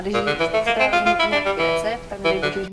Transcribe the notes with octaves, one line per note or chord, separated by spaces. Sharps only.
A#2
D3
E3
A3
A#3
C4
F4
F4
E4
D4
G3
E3
E3
D3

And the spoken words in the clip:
když chci teda rozhodnout pro nějaký recept, tak nedej bože, když